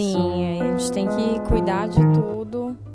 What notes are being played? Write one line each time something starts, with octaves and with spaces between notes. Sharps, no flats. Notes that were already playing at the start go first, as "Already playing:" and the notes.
F3
B3
G#3
F3
D#3 A#4